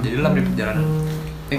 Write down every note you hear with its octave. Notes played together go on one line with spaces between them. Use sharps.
F#3
D#3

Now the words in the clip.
jadi lu ambil perjalanan. Yang